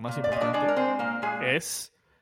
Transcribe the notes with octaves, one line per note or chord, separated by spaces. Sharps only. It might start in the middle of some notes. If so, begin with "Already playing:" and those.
A#2
D5
A#2 D#5
D4 D5
G#3 D4 D5
A#4
G#3 C4 C5
A#2 A#3 A#4
A#2 G#3 G#4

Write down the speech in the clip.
más importante, es